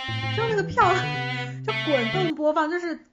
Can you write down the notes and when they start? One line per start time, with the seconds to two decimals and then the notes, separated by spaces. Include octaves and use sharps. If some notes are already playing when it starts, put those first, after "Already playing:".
Already playing: C4
0.08 A2
0.23 A2
0.38 C3
0.49 E3
0.59 E3
0.70 G2
0.81 B2 B3
0.93 B2
1.03 D3
1.14 C3
1.69 A3
2.13 D3